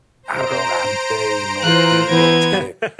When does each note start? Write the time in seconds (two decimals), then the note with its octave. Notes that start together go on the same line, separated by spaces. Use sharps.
0.23 C5 A#5 D7
1.63 E3 F4 F#6
2.09 E3 B3 G#6